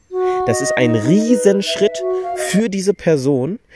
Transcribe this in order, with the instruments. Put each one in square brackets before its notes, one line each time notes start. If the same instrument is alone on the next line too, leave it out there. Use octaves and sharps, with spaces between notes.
[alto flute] F#4
D#5
D#4
B4
E5
F#4
F5
D#5